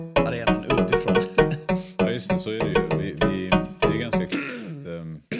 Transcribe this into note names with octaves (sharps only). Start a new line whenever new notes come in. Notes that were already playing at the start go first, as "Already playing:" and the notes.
Already playing: E3
E2 C#4 E4
F#3 D#4 F#4
E4 G#4
F#2
F#4 A#4
F#2
F#4 A#4
D#3 F#4 A#4
F#3
F#2
F#3
D#2
F#4 A#4
D#2
C#3 E4 G#4
F#3 D#4 F#4
D#2 E4 G#4
F#3